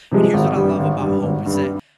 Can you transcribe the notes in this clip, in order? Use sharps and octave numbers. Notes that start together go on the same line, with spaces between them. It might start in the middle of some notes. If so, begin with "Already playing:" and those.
C3 F3 G#3
G#1
G2 G3
G#1
G2 G3
G#1
G2 G3